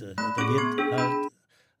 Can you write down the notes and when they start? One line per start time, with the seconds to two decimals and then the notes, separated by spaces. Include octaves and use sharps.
0.18 A3 B5
0.38 C#4 G#4 C#6
0.58 B3 C#6
0.78 D4 G#4
0.98 D4 B5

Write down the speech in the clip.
äh, da wird halt